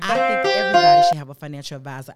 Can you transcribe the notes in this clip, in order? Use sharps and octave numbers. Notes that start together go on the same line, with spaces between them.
A#3
C4
G4
F4